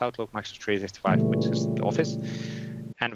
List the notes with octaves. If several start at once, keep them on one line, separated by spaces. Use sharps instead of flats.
A#2 C#3 E3 G3 A3